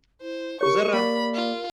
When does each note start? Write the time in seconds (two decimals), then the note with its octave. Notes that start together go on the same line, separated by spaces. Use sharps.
0.21 E4 C5
0.61 G4 A#4 C#5 C#6
0.93 A#3 D5 B5
1.34 F4